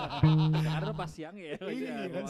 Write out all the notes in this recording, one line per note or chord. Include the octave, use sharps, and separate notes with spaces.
D#3